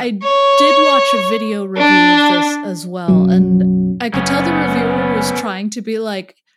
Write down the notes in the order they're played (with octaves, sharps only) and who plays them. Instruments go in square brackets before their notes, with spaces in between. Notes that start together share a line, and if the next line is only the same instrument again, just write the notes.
[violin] C#5
D4
[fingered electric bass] B1 F#2 F#3
[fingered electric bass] F#1 [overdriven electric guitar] B3 C#4